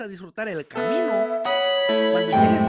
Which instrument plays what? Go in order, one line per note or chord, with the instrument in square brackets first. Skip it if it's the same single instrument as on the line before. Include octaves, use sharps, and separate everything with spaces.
[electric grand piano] B3 A4 [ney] E5
[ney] C#5 [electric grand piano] F#5 D#6 [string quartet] B5
[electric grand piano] A3 E4
[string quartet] F#2 A2 C3 [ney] G#3 [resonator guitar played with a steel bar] G5